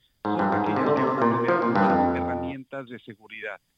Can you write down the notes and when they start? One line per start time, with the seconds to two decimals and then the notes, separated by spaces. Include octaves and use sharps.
0.25 G#2
0.39 G2
0.52 G#2
0.66 G#2
0.76 C3
0.86 D3
0.97 C3
1.07 C3
1.22 A#2
1.48 F3
1.62 A#2
1.75 G2
1.90 F2